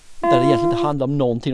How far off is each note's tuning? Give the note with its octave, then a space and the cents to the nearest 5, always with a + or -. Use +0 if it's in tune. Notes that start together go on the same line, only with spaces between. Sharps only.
F4 -35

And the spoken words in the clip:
Där det egentligen inte handlar om någonting.